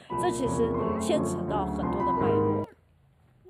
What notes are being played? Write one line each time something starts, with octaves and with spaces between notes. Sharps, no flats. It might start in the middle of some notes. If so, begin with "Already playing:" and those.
C2 A#2 F3 B5
E2 C3 F3 A#3 C#4
C6
F#2 C#3 F#3 A3 C4 C#6
F#2 D3 F3 A3 C#4
D2 C#3 F#3
C2 C3 F3 C6
B5
G#2 D#3 G3 A#3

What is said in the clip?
这其实牵扯到很多的脉络。